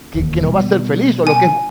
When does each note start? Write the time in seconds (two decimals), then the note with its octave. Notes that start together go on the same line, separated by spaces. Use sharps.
0.15 E1 D#2
0.42 B2 G3 B3
1.27 G#5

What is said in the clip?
que, nos va a hacer feliz o lo que